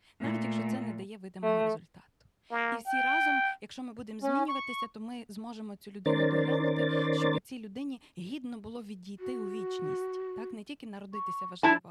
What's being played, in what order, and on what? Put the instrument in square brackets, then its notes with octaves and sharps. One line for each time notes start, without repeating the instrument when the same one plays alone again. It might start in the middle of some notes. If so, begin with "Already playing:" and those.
[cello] A#2 A3
[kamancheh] A3
[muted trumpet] A#3
G5
[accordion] C#4
C#6
[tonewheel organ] D#3 C#4 A#4 C5 D5 A6
[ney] F#4
C#6
[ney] D4 [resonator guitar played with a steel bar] E4 A5